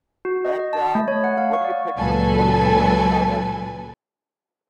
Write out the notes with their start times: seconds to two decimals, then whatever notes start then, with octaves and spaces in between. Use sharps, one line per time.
0.25 F#4
0.45 D#5
0.59 D#5
0.73 A5
0.95 A3
1.08 C#5
1.24 F#5
1.38 F5
1.53 C#6
1.64 D5
1.97 C#2 A#2 F#3 A4 B4 G#5